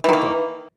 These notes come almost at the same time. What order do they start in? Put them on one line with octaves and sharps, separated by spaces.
E3 D#3 A#3